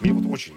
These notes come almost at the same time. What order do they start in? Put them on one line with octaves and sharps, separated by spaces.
F#3 A3 C#4